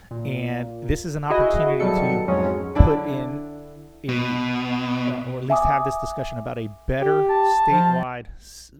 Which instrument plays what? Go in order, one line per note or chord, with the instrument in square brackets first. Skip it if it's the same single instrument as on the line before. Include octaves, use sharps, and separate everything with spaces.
[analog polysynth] A#2
E4 F#4 G#4 D#5
G#1 B2 F#3 G3 A4 C#7
F2 G#2 F#3 G#3 C#4
[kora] D3 D4 E4
[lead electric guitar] B2
[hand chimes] E5 G#5 D6 D#6
[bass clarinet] G4
[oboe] A5
[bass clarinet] F3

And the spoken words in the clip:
and this is an opportunity to put in a uh, or at least have this discussion about a better statewide,